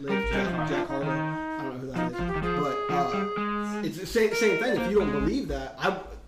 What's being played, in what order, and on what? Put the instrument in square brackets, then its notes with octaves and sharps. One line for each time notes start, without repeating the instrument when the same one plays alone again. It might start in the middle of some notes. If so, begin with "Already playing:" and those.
[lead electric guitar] G3 [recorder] A#4
[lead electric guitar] G3
F3
[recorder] D4
[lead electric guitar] D#3 [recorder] D#4
[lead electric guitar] F3 [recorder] D4
[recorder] D#4
[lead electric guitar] D#3 [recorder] D#4
[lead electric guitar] F3 [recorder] D#4
[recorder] F4
[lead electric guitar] F3
[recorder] G4
[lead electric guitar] D#3
[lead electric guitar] F3 [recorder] G#4
[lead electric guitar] F3
G3
G#3
[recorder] A#4
D5
[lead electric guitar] A#3 [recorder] C5
[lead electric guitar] G#3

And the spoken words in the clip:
licks. Jack Jack, Harlow. Jack Harlow. I don't know who that is, but uh, it's the same same thing. If you don't believe that, I,